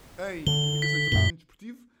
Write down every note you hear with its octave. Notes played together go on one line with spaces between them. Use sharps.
D3 G7
B6
F#2 A#2 G7